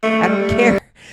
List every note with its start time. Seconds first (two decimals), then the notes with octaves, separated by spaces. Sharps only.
0.03 A3
0.22 G3
0.41 A3
0.62 G3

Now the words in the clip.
I don't care.